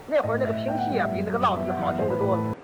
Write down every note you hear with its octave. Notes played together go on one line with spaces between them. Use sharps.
A2 D#5
A2 E5
B3 G5
F#5
G3 F#5
E5
F#2
F#2
B3 E5
F#5
E3 E5
A2 C5
B4
A2 B4
A4